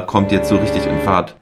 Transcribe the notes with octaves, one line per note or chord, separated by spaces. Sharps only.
D2 C#3 G3 D4